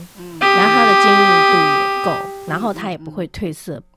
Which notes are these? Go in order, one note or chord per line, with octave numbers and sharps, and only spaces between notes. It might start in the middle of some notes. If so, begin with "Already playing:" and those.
G4 D#6